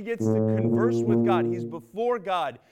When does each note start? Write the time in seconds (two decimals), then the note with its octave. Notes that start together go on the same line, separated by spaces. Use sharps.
0.20 A2
0.64 A#2
1.08 A#2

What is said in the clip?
gets to converse with God. He's before God.